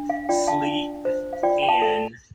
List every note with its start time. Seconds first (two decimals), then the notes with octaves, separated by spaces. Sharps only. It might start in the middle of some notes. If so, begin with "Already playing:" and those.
Already playing: D4
0.10 F5
0.29 F4 D5 G5
0.48 F5 A5
0.67 D4
1.05 C5
1.33 F5
1.43 F4 D5 G5
1.62 G5
1.68 F5 A5
1.82 A4